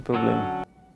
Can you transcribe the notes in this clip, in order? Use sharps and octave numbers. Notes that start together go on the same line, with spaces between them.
D3 F#3 C#4 F#4 A4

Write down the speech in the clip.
problema.